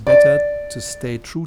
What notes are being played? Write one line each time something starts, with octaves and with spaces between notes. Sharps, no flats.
D5